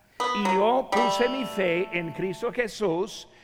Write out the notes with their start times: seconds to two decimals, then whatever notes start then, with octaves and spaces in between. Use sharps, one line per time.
0.20 B3
0.45 F#3
0.92 G3 A3